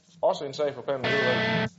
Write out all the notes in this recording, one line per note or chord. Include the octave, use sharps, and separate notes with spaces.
B1 A3